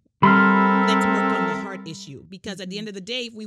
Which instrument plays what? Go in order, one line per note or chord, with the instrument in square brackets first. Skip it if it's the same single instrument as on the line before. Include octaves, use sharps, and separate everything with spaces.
[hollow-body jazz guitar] G3 [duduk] C4 [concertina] A4 A#4 E5 [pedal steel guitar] B5 C6 F6